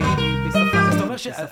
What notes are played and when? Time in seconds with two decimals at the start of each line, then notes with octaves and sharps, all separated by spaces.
0.01 G1 D#2 F#3 B3
0.18 C2 A#4
0.54 G3 D#5
0.73 G#2 F3 G4
0.91 D4